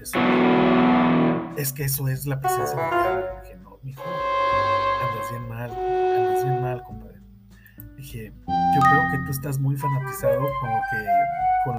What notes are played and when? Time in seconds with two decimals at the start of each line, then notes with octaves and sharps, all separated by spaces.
0.15 E2 B2 E3 F#3
2.44 F#4
2.59 D2
2.77 E3
2.91 F4
3.04 F#3
4.03 C5 C#5
5.74 F#4
8.48 F2 G5
8.81 D#6 A#6
9.80 B5
10.00 G4
10.23 C#5
10.39 C6
10.62 G5
10.82 G6
11.05 F5
11.30 F#5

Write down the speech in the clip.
eso? Es que eso es la presencia del diablo. Dije, no, mijo, andas bien mal, andas bien mal, compadre. Dije, yo creo que tú estás muy fanatizado con lo que, con